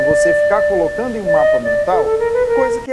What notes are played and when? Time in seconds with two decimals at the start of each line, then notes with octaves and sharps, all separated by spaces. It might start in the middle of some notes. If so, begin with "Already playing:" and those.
Already playing: D5
1.25 D5
1.37 D#5
1.64 D5
1.92 A4
2.06 A4
2.19 A#4
2.34 B4
2.48 A#4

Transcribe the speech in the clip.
você ficar colocando em um mapa mental coisa que